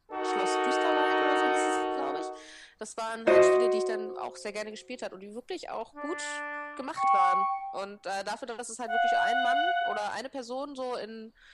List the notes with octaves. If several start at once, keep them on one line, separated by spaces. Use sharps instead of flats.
D#4 F#4 A4 A#4
F#4 C5 D#5
D4
G5 C#6
F5 F#5